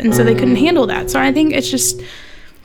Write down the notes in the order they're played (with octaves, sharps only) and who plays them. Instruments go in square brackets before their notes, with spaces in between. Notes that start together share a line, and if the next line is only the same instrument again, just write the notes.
[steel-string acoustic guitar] G#2 B2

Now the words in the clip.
And so they couldn't handle that. So I think it's just,